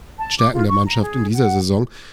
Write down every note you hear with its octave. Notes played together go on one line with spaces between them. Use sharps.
A5
D6
F4
C#6
A#5
G#4
F#5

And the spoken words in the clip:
Stärken der Mannschaft in dieser Saison,